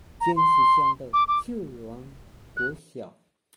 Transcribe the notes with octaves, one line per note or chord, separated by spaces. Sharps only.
A#5
C6
D6
D6
F#6